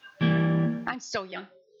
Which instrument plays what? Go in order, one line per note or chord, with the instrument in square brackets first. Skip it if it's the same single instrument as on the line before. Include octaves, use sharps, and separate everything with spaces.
[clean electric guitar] E3 G3 A#3